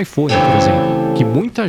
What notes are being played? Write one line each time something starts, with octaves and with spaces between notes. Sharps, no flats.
C#3 E3 A3 C4 G4 A4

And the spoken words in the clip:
iPhone, por exemplo. Que muita